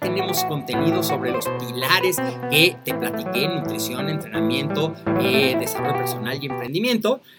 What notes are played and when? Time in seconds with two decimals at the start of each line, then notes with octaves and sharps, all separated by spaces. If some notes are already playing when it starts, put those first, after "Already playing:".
0.02 A2 E3 D4
0.19 F#4
0.29 G4
0.37 F#4
0.73 A2 B3
0.79 E3
0.92 G4
1.10 F#4
1.28 D5
1.34 C5
1.46 B2 C5
1.82 C5
2.01 B4
2.17 B2 C4
2.43 B3
2.53 C4
2.90 A2 E3 C4
3.02 B3
3.14 A3
3.26 F#3
3.35 G3
3.44 F#3
3.62 A2 E3
3.99 G3
4.35 A2 E3
4.70 G3
5.06 A2 E3 G3
5.16 F#3
5.25 G3
5.34 A3
5.42 C4
5.54 E4
5.66 A4
5.75 B2 G4
5.85 F#4
5.95 G4
6.50 B2 G4